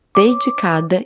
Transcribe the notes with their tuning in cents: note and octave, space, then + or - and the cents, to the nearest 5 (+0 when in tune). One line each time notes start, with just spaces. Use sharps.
C#5 +0 D6 +0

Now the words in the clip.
dedicada